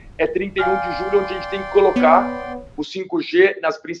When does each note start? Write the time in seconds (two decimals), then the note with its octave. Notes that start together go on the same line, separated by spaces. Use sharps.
0.58 D5 F5 G5 G#5 C6 F6
1.96 B3 C#5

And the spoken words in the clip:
é 31 de julho, onde a gente tem que colocar o 5G nas,